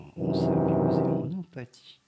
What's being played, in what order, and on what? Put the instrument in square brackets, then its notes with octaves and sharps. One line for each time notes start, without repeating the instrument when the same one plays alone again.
[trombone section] F#2 C3 D#3 E3